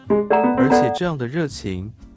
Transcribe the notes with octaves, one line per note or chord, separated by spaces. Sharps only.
G#3
A3 A4 D5 F#5 A#5
B3
C4
B3 A4 D5 F#5 A#5